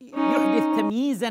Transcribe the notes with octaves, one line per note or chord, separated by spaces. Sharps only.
C#4 D#4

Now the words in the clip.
يحدث تمييزا